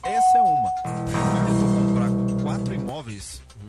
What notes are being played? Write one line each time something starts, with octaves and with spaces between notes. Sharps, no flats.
F#5 C6
E1
E1 C2 A#3 A#5 G6